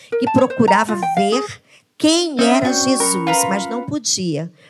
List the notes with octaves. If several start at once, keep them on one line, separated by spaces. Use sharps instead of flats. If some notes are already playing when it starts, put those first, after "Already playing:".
A#4
A5
C#5
C5
A#5
F4
G5
F5
G#4
C4 C#4 D#4 E5
F#4 D5 G5 C#6 G6
C#4 A#4 B5 C#7
F4 B4 A#5